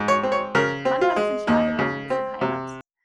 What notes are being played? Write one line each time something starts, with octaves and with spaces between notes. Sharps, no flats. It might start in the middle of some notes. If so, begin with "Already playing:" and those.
Already playing: G#2
C#5
C4
C#5
C#3 A#4
C4
F4
G#3
D#2 D#4
C#3
C4
C3